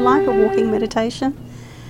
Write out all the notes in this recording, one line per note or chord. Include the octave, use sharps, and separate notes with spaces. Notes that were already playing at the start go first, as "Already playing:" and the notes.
Already playing: G4